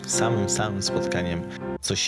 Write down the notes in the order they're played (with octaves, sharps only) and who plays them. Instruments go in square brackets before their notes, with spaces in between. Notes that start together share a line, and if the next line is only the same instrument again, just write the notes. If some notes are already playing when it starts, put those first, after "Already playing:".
Already playing: [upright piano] C3 G3
C3 G3 C4 F4 C5
C3 G3 C4 F4 C5
C3 G3 C4 F4